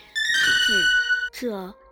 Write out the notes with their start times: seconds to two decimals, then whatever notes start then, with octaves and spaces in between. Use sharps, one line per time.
0.16 A6
0.25 A#6
0.34 G6
0.43 F#6